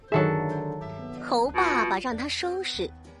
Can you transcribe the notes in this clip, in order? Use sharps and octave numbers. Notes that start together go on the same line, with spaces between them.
D3 D#3 F#3 G#4 A4 E5
B3
B2 F4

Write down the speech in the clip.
猴爸爸让他收拾，